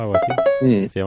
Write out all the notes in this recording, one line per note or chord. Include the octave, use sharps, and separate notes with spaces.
E5
F5
F#5
E5
C#5